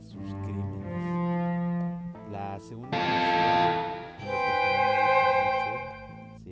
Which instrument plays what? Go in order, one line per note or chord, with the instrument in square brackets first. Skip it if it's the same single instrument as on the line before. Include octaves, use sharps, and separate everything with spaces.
[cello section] G2
F3
[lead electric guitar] F4 A4
[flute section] B4 C5 G#5 [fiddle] G5